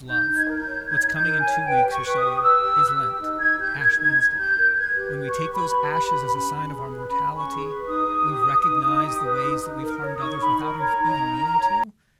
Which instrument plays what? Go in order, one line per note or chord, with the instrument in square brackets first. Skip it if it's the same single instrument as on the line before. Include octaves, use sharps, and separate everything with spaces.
[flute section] D#4 G6
D#4
G#6
A#4
G6
C#5
D#4 G#6
D#4
G6
A#4
G#5
C#5
B4 G5
G4
C#6
B4
D#6
G4
B4 E6
G4
B4
G4
D#4
D#4 G#6
G4 G6
A#4 G#6
D#4 G#6
D#4
G4 G6
A#4
B4 G#6
G4
B4
C#6
G4
B4 B5
G4
B4
G4
C#4
C#4
G#4
B4
C#4 B5
C#4
C#6
G#4
B4
D#4 D#6
D#4
G4
B4
D#4
D#4
G4
B4
D#4
D#4
A#4
C#5
D#6
D#4 C#6
D#4 B5
A#4
C#5 A#5
D#4 A#5
D#4
A#4
C#5